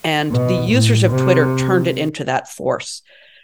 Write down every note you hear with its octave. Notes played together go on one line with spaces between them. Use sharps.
B2
A2
C3